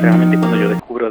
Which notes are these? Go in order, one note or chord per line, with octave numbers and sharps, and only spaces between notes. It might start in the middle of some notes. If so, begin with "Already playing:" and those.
Already playing: F3 D#4
D#3
A#3